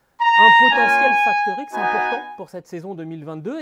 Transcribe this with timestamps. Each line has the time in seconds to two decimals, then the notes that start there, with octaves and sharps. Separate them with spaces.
0.20 A#5
0.71 A#3 C#4 F4 G#5
1.72 B3 D#4 F#4 G#5